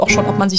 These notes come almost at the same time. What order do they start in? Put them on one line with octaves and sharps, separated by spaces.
A3 G#3 A#2 D3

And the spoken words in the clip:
auch schon, ob man sich